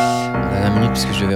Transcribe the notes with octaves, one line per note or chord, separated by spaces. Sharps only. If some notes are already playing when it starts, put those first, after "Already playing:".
Already playing: B2 F5
C2
C2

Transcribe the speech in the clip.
en dernière minute parce que je devais